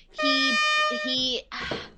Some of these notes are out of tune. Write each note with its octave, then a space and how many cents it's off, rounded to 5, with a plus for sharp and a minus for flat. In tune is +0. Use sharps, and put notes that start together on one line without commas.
D#5 -40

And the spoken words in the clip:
He he.